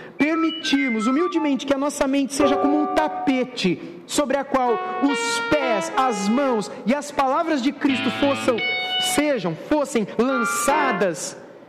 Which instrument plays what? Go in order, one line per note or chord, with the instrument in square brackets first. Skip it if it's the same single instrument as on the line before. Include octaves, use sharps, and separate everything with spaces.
[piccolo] D7
E6
F#7
G6
C7
E6
D6
A5
[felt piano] G4 C#5 D6 [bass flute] F#5
[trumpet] F#4
A#4
E4
G#4
[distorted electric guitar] A2
F#5
[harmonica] G#4 F6 [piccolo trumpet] D6
[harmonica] G3 A3 D4 [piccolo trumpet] F4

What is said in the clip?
permitirmos humildemente que a nossa mente seja como um tapete sobre a qual os pés, as mãos e as palavras de Cristo fossem, sejam, fossem lançadas,